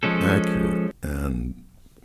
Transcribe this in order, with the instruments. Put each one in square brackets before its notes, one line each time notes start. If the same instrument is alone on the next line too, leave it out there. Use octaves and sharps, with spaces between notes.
[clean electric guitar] F3 G#3 C#4 A4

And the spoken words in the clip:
accurate, and